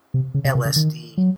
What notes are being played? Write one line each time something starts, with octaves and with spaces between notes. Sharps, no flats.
C3
C#3
C3
C3
C#3
D#3
F#3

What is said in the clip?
LSD